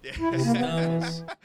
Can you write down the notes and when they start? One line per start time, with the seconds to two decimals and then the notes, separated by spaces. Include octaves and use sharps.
0.20 E4
0.32 C3
0.44 A#3
0.56 B3
0.68 E3